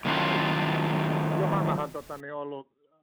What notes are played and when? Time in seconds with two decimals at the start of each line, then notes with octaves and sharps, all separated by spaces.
0.05 A2 D#3 F#3 C#4 F4